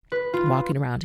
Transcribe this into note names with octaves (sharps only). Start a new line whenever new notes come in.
B4
F4